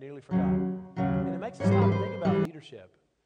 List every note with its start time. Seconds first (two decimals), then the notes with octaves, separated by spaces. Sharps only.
0.31 D#2 C#3 F#3
0.96 D#2 C#3 F#3
1.60 G#2 E3 G3 C#5
1.71 C5
1.82 B4
1.92 C5
2.25 E3 G3